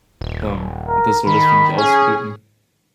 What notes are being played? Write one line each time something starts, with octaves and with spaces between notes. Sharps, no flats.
D#1
A#4
D#3 B5
C#4 G#4